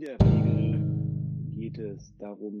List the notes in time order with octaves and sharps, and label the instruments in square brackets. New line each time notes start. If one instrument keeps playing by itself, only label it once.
[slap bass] G#1 G#2 C3 G3